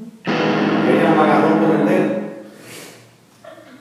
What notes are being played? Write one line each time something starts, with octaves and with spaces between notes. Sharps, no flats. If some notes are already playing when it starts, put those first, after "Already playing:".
D#3 E3 G#3 B3